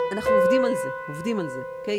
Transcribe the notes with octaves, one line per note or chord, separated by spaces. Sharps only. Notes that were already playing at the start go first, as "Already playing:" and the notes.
Already playing: B4
C5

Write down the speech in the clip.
אנחנו עובדים על זה, עובדים על זה. Okay? אוקיי?